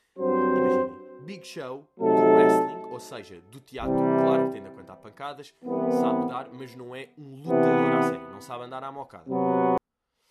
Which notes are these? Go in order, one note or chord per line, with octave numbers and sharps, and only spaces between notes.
G2 F#3 C4 F#4 C5
C3 F#3 A3 D#4 A4
C3 E3 G3
C2 C3 E3 B3
C3 E3 B3
C3 F#3 B3 F#4